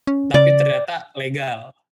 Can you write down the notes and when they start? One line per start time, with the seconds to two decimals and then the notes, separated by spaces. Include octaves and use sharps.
0.07 C#4
0.34 C#3 D5